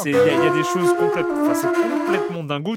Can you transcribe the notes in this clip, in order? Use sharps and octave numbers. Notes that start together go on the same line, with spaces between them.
B4
E4
F4
F4
G#4
F4
D4
E4
F4
F4
E4
D4
E4
F4
G#4